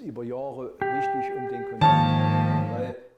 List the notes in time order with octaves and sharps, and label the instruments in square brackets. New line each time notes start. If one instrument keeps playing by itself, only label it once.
[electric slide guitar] G4
[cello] G#2 A#3 [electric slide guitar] D#3 F3 C#5 [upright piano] A5